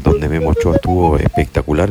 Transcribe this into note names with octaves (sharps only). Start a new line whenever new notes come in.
G#4
B4
A#4
C#5
F#5
G#5
F5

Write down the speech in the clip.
donde Memo Ochoa estuvo espectacular